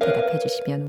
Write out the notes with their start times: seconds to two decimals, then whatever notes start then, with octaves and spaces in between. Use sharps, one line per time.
0.01 A#4 B4 C#5 F5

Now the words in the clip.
대답해 주시면